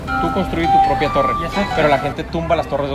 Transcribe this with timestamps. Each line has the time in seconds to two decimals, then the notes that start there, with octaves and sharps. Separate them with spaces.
0.08 C4 F6
0.60 F#4 G4
0.84 A5
1.02 A#5 D6
1.52 F#4 B4 G#5 B5
1.71 A#3 E5 F#5